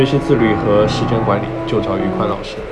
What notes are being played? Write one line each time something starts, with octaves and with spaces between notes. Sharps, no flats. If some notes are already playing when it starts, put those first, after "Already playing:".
Already playing: C#3
E3
D#2
B2
B1
B1
E4
E4
E4
F#3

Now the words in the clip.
学习自律和时间管理就找于宽老师。